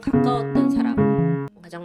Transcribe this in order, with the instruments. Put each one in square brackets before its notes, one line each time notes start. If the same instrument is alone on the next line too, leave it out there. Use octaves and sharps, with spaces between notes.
[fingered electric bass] C#4
[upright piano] C#3 [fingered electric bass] B3
[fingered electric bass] C#4
[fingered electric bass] B3 [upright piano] C#4
[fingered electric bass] A#3
[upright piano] C#3 [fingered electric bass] G#3
[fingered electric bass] E3